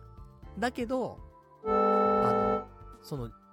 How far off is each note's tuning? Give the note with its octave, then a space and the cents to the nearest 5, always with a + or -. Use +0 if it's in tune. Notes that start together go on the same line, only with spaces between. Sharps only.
G#3 -45 B3 +20 A4 +0